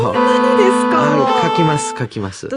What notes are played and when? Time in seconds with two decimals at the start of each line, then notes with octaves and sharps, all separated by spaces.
0.13 A3 B3
1.26 A4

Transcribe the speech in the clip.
そんなにですか？ある、かきます、かきますだ。